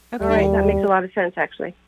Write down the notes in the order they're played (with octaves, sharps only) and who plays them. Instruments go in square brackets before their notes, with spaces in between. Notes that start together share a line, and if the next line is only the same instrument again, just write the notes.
[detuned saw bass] D#2 [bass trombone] G3